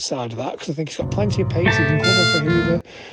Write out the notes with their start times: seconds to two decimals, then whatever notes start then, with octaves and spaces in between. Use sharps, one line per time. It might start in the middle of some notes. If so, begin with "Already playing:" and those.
1.01 F#1 B1 G#2
1.66 A3 G4 A5
2.03 A#2 F5
2.47 A#1 E2 D#3 F3 F4